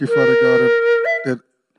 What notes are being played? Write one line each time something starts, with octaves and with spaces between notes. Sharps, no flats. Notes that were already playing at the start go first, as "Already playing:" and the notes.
A#4
E5